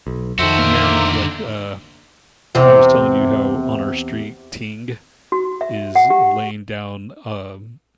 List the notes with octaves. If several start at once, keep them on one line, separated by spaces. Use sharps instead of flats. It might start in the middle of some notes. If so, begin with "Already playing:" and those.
B1
F2 D#3 F#4 A4 C5 E5
D3 A#3 A#4
E2 C3
F#4
E5
F#5
G4